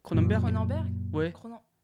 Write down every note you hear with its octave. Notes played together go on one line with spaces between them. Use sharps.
F#2 A#2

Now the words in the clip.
Cronenberg Cronenberg Ouais, Cronen-